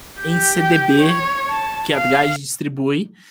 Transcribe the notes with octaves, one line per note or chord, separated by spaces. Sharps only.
G4 G5
C#5
A5
F5